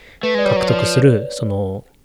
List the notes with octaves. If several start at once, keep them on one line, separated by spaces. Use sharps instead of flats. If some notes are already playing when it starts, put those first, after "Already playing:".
A3 B4
G#3 D5
G3 C#5
F#3
F3 D5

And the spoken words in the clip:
獲得するその